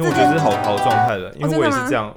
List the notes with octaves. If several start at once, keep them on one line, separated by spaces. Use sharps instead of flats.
G2 F#3 F#4
F#4
E4
B2 G3 D#4
E4
G4
A2 F#4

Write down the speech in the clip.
因为我觉得是好好状态的，因为我也是这样、哦。